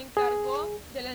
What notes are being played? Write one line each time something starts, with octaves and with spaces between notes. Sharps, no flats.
G#4